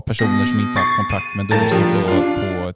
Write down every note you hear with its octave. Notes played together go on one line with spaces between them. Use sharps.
B2 A#6
C#6 A6 C7
D#7
A2 A#4 A5 A6
G2 F3
D4 F4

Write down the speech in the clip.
personer som inte haft kontakt med domstol på, på